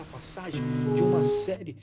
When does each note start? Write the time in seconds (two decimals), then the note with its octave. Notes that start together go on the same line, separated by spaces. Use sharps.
0.53 B2 D3
0.86 G#4